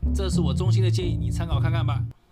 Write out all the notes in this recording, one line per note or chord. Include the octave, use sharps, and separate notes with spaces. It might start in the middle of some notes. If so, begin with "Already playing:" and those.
C#2 B3
E2 C#3 F3
A2
D#1 A1 D4
F2 A#2 C#3